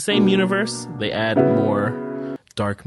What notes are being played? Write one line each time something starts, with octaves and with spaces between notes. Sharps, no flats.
B2 A#3 D4
C#3 F#3 B3 E4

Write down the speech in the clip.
same universe. They add more dark